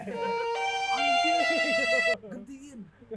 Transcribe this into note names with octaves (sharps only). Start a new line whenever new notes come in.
A#4
G5
F5
E5